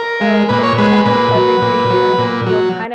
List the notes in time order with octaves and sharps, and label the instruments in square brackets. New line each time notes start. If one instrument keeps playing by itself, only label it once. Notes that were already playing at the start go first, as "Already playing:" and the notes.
Already playing: [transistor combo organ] A#4
G#3
A#2 B4
C#5
G#3 B4
B4
A#2 B4
F#3
A#2
F#3
A#2
F#3